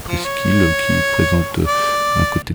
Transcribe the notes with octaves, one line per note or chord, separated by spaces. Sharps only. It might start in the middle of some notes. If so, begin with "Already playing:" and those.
F3
C#5
D5